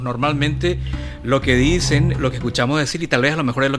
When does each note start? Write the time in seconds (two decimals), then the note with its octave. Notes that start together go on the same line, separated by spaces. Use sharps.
0.23 C2
0.93 D4
1.42 E1
1.79 C2
2.14 A1
2.41 E3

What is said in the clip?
Normalmente lo que dicen, lo que escuchamos decir, y tal vez a lo mejor es lo